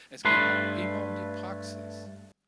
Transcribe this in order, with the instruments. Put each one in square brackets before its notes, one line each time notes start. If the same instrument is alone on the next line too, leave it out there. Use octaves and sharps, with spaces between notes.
[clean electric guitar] G2 A3 B4 C6